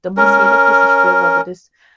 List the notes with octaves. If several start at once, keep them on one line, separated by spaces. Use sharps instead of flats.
C#4 A#4